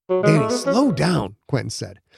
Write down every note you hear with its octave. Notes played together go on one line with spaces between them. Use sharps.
F#3
G#3
A3
B3
C#4